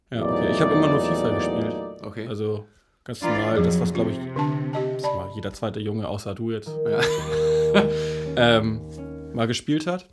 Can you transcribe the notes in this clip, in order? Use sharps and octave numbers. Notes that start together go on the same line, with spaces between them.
E2 A#2 F#3 A3 D#4 D5
E3 D4 F4 D5 A#5
F2 F3 F#3 G#4
C3 F4
D3 D4 A5
G4 D#5 A5
D5 A5 B5
D#3
D#2
C#4
C#4